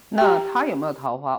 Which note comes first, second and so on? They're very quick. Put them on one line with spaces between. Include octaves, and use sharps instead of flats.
G5 G4 A#5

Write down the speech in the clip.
那他有没有桃花？